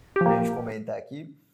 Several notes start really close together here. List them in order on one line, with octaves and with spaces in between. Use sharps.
G4 F3 A#3